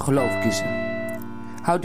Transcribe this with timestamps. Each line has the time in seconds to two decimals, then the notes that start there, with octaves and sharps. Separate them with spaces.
0.17 G2 E5
0.64 A#2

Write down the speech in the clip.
geloof kiezen. Houdt